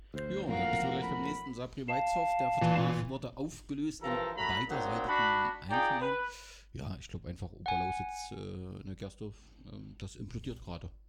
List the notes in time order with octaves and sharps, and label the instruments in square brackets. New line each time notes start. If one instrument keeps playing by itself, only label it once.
[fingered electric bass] D2 [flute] C5
[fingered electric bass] A#1 F2 A2 [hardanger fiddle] F#4 A#4 [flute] F5
[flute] B5
[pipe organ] F5 A5
[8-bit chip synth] A#2 E3
[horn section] G2 E3 F3 A4 A#4 A#5
F#2 F#3 A3 A#5 B5
F#3 A#3 C4 D4 D#4
D4 F#4 B5
D#4 F4 G#4 D5 G5
B4
[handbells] F#5 G#5